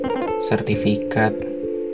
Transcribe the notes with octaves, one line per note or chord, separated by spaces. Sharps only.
C4
A#4
C4
F4
A4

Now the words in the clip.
sertifikat,